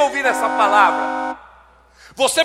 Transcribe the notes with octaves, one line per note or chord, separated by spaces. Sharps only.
C4 D#4 F#5